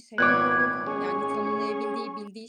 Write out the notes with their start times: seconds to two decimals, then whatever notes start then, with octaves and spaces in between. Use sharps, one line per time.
0.18 G#1 A#2 B3 C#5 D6 F#6 G#6
0.86 C#4 G#4 C#6